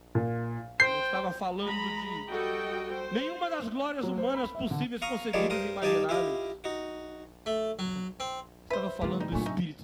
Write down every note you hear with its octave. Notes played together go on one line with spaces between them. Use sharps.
A#2
C5 G5 G6 C7
G#3 A#5 B5
G3 F#4 A4 D#5 G5
C5
F#3
C5
B5
E5
D3
F5 A#5 C#6 D#6
D#3 F3 G3 G#3 C#5 D5
G2 A#4 C5 D#6
G2 D#4 G4 D5 G#5 A5
E4 F4 G4 D#5
D#4 F#4
A3
F#3
C4
B4 C5 E5
G#2 D3 E3 A#3 F4 G4
G3 D#4
A#2 D3 F#3 A3 D4 G#5 C#6
C3 D#4 E5